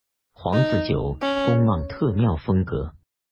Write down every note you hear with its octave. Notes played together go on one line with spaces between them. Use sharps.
D#4
C#4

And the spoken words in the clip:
黄自久公望特妙风格，